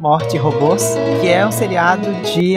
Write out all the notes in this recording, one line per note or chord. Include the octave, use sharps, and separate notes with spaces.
A#2 C#5
A#2 B4
A#2 A#4
E4
A#2 F#4
A#2 E4
C#4 E4
E4
A#2 D#4
A#2 E4
B3 E4
D#4
B3
B3
G#3
G#3 E4
F#4
B3
G#4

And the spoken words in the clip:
Morte e Robôs, que é um seriado de